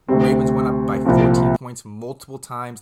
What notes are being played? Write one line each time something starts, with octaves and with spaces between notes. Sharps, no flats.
D2 C3 G3 C4
C2 A#2 F3 C4